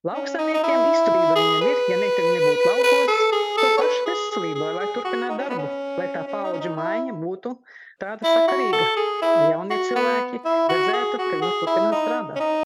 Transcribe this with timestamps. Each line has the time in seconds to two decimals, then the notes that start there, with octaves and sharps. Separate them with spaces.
0.13 C#4
0.39 D#4
0.54 D#4
0.63 E4
1.36 G#4
1.61 B4
2.83 B4
3.08 A4
3.32 G#4
3.57 A4
3.77 C#5
3.81 B4
4.06 G#4
4.32 G#4
4.55 G#4
4.80 G#4
5.05 F#4
5.29 D#4
5.39 C#4
5.50 B3
5.59 C#4
6.27 C#4
6.44 D#4
6.53 C#4
6.61 D#4
6.77 E4
8.24 E4
8.48 F#4
8.73 A4
8.97 G#4
9.22 E4
9.70 F#4
9.96 B3
10.45 E4
10.69 F#4
10.93 G#4
11.19 F#4
11.42 G#4
11.67 E4
11.92 D#4
12.36 C#4
12.40 D#4